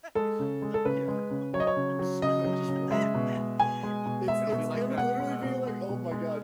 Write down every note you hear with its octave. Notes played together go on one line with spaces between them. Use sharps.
G#3 A4
C#3
G#3
A4
C#3 B4
G#3
C#3
F#3 C#5
D#5
C#5
C#3
F#3
C#3 D#5
F#3
C#3
G#3 E5
B2
G#3
B2 G#5
G#3
B2
G#3 E5
B2
G#3
B2 F#5
G#3
B2
G#3
B2
G#3